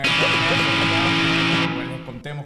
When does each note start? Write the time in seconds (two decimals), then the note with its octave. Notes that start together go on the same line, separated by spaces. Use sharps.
0.05 E3 C#4